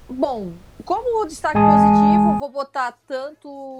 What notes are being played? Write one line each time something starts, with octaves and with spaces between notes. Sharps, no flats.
A1 G#3 G#5 A5 D#6